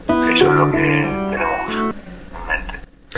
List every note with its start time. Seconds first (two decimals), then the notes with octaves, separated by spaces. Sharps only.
0.09 B3 E4
0.41 D3 F#4
0.73 D3 E4
1.04 G3
1.37 F#4
1.68 A3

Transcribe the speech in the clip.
eso es lo que tenemos en mente.